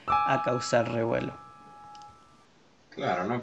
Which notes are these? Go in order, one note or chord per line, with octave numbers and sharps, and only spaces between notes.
G#5 D6 E6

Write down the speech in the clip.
a causar revuelo. Claro, ¿no?